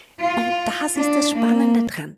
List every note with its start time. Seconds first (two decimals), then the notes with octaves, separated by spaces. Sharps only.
0.21 F4
0.97 D4
1.35 A#3